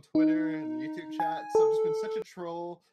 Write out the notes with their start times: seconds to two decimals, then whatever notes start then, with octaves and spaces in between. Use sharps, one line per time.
0.15 D#4
1.20 G#5
1.55 A4